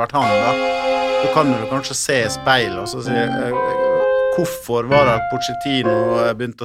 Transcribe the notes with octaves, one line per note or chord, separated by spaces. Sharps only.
C4 G#4 F5 C#6
C#2 C4 D5
F4 F#4
C3 A#3 C#4 G5
B4 C5 F#5 B5
G#4
C#2 B2 A5 F#6 C#7
F5
F4 F#4 C5 C#5